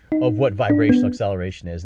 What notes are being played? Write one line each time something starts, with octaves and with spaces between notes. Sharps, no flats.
D#4
D4
B3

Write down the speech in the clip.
of what vibrational acceleration is.